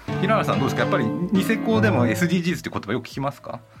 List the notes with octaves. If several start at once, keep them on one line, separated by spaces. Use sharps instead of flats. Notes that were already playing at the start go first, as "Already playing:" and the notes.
F#2 D3 A3
G3 A#3 C4
D4 G#4 C5
F3 C#4 D#4
F#2 A2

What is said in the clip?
平原さんどうですか？やっぱりニセコでも SDGs って言葉よく聞きますか？